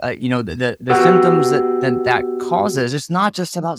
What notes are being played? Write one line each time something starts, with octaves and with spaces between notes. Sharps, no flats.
B3 F#4 G4 E6